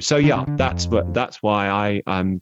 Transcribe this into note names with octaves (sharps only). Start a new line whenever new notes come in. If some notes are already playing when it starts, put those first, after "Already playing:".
D#3
C3
D3
F2
F2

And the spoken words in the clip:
So yeah, that's what that's why I am.